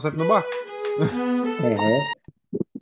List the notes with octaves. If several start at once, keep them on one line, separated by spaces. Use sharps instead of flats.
B4
G#4
B3
A4
A#5